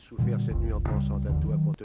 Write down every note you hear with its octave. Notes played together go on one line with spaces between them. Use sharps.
A#2 D3 E3 G3
G1 C#2
C#2 C#3 G3
G#1 D#2 D3 E3
D#3 F#3